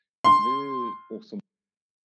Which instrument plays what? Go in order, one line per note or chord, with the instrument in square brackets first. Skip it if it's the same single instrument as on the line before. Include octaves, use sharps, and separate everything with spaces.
[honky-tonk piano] C6